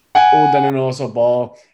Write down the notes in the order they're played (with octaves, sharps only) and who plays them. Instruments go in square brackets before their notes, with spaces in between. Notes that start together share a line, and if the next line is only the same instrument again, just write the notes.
[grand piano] F#5 G#5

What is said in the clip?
Und dann noch so ein paar,